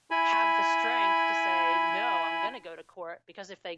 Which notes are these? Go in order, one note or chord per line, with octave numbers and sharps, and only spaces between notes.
E4 G#5 B5